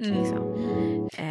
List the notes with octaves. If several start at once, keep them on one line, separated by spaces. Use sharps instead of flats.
A2 F#3 B3 F#4
G#4
G#4
F#4
A2 F#3 B3 G#4